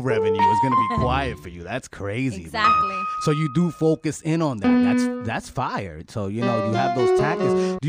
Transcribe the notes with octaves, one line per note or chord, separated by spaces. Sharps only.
A4
A#5
C6
D2
D#6
B3
G3
F4
F#4
G#3
F#3